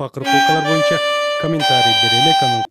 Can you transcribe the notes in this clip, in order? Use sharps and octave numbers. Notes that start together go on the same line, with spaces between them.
C#4 G5
D5
G5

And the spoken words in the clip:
акыркы окуялар боюнча комментарий бере элек анын